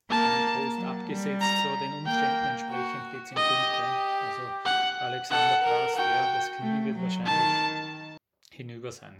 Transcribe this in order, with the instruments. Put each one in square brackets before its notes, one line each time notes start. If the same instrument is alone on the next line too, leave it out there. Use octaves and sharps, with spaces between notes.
[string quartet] A#3 [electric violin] A5
[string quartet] F#3
G3
[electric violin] A#5
[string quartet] A#3 [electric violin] G5
[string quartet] F#4
[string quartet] G4 [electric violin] D#5
[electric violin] F#5
[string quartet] A4 [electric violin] F#5
[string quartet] A#4
[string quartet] F#4 [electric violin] G5
[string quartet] A3
F#3
[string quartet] D#3 [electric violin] A5